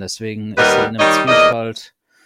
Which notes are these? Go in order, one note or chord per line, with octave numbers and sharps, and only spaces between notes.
D#2 G3 A#4 B4 D#5 F#5
D#3 G3 D#4 C#5 D#5
E2 A#3 D5 D#5